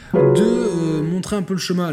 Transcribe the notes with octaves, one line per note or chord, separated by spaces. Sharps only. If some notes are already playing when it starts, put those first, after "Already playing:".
F#3 F4 F#4 G#4 B4